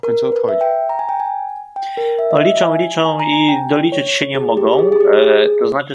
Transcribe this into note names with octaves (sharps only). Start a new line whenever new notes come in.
A#4
B4
E5
G5
A#5
G#5
G5
G#5
G5
A#4
E5
D#5
E5
G#5
G#5
A#5
G#5
G5
C#5
G#4
G4
G4
G#4
G#4
G4
G#4